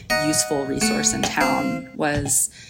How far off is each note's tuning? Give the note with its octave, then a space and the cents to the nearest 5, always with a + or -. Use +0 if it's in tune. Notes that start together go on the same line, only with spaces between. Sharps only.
D#5 +0 F#5 +0 A#5 +5
A3 +0 F#5 +0
C4 +0 F5 -25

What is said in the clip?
useful resource in town was